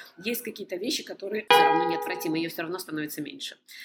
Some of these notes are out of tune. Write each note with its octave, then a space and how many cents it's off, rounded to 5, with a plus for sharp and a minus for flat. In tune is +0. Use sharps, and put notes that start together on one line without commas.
G#4 +0 B4 -35 G#5 -40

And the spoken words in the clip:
есть какие-то вещи, которые все равно неотвратимы, ее все равно становится меньше.